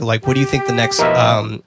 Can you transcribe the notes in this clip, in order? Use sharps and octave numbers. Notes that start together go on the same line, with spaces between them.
G4
B2 F3 D#4 A#4 E5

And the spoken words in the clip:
like, what do you think the next um,